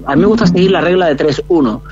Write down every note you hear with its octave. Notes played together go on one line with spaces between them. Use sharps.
A#3
B3
A#3
F3
C#4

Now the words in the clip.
A mí me gusta seguir la regla de 3-1.